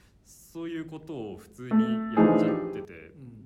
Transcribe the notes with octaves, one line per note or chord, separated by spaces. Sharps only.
A3
E3 F3 A3 D4 D#4 G#4
G4